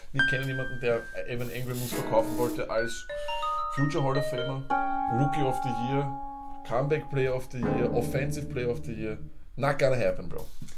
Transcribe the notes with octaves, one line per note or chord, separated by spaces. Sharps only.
G6
A3 A#3 D#4 F#4 G#4 B4
F#6
D5
A#5
D#6
E6
A#6
G7
D#5
A#4
C#4 G5
D#2 D3 G#3 B3 C4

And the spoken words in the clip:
Wir kennen jemanden, der Evan Engram uns verkaufen wollte als Future Hall of Famer, Rookie of the Year, Comeback Player of the Year, Offensive Player of the Year. Not gonna happen, Bro.